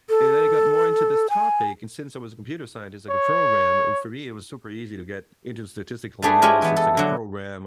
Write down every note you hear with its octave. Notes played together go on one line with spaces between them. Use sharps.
A4
G#5
C#5
G3 A3 D4 G#4 B4
G#3 E4 F4 G4 C#5 G#5
E3 B3
A4
D3 F#3